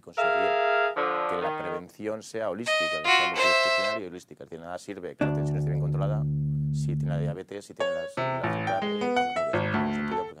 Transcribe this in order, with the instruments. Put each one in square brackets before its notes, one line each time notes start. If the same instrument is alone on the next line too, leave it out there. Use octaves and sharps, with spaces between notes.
[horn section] G#4 A#4 E5 F5
D3 F3
D#3
[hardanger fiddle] D#5
F4 F#4
C5 E5
[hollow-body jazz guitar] D2 D4
[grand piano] C#5
C3
A1
G5
G#3
B3
F#5
E5
G#1
D2
A4